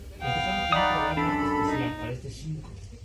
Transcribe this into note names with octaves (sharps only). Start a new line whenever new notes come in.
B3 F5 G5
D#4 D5 F#5 B5 D#6
F#2 D4 A4 B5
D#4